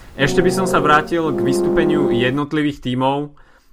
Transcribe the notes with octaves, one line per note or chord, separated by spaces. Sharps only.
C3 F#3 A#3
G3 G#3 C4 F4